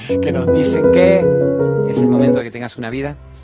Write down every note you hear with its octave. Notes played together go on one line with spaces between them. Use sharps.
F#2 B4
F3
F2 B4
G#3
A#4
F2 B4
F3
C#3 B4
C#4
C#3 A#4
G#3
B2 G#4
C#4 C#5
B4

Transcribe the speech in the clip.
que nos dicen que es el momento de que tengas una vida,